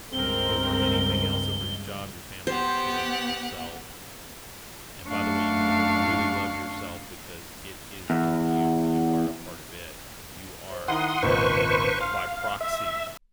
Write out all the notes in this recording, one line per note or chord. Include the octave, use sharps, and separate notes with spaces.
C#2 G2 C4 A#4 G7
B3 G4 C5 F#5
F#2 A3 D4 F5 C#6
E2
C5
D#3 E4 A#4 F#5 C6 D#6
G#1 C#2 A#2 B4 C5 C#6
F5 C6
E5